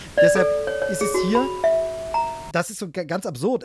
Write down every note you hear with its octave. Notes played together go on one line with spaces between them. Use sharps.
D5
A4
C#5
C#5
G#4
F#4
B5
E5
A#5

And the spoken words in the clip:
Deshalb ist es hier, das ist so ganz absurd.